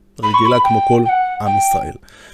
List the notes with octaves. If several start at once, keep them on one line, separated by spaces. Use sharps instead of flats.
B5
C#6
B5
G5
G5
F#5
G5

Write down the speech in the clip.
רגילה כמו כל עם ישראל.